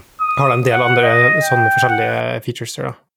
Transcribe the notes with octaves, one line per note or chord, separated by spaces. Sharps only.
D#6
F#5
D#5
G5
F#5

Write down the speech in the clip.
har det en del andre sånne forskjellige features der, da.